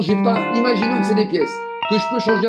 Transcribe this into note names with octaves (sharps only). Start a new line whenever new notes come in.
G3
D4 F4 C5 F#5
G3 B3 G#5 A5 F#6
A#4
E5 A#5
A#3 G4 D#5 B5 G6